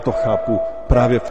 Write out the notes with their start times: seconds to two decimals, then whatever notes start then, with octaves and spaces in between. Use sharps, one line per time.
0.10 E5
0.93 D#5
1.00 E5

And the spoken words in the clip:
to chápu, právě v